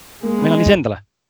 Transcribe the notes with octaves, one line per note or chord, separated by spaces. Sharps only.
G#3 A#3
B3
D#4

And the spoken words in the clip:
ma elan iseendale,